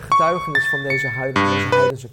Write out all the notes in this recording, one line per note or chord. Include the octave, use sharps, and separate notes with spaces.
C#6
A6
C#7
G2
B4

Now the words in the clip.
getuigenis van deze, deze heidense